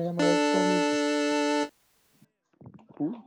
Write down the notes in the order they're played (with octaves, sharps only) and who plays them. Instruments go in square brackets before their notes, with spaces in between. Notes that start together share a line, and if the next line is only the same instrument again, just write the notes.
[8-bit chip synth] D4 A4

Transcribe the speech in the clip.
é maior que o Palmeiras. Pô,